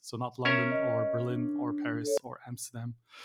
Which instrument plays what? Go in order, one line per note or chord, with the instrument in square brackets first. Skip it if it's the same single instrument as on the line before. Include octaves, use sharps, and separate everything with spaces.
[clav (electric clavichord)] C#4 A#4 E5
[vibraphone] D#5
D4
A4 C#5